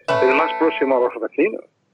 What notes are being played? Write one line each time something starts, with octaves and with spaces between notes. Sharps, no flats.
A3 C#4 B4 E5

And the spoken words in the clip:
el más próximo a los vecinos.